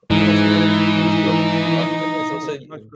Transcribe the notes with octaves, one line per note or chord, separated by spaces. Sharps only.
G#2 E3 D#4